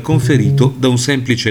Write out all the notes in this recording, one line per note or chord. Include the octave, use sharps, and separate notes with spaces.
B2
B2
C3
C#3